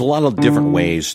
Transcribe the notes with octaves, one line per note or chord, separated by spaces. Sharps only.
D3